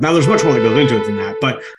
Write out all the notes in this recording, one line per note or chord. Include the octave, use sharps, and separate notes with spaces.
A4 B4